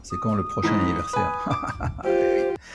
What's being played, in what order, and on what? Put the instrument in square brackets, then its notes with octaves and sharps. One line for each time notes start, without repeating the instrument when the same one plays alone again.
[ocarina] D#6
[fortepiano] G#2 E3
B4 G#5
D6
[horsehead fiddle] F4 G4 [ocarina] C5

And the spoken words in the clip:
C'est quand le prochain anniversaire? Oui, oui.